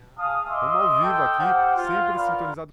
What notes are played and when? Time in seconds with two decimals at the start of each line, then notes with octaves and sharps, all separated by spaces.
0.19 G#4 F5 A5 D#6
0.49 D#5 E5 C6 D6 D#6
1.03 A4 G5
1.39 G4 C5 F5 F#5
1.77 F4
2.16 A#4 B4 D5 F5